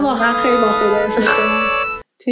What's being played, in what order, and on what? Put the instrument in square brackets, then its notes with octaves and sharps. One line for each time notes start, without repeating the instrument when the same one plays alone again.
[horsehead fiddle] A4 B4 [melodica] F5 [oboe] D#6
[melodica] C#5 D5 [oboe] E6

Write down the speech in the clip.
واقعا خیلی با خدا رو شکر کنی. تو